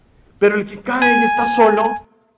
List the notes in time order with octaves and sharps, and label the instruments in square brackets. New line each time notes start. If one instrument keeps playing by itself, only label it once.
[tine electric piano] G#5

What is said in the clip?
Pero el que cae y está solo,